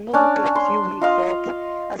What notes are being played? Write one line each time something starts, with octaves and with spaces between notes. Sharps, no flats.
C#4 D4
C6
F4 D#5 F5